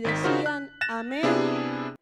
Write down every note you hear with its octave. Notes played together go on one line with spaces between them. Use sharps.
G#1 D#3 B6
C#3 D#4 F4 F#4 A#4 C5
F#6
F#6 A6 A#6 E7
C3 B3 D4 E4 G#4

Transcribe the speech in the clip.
decían, amén,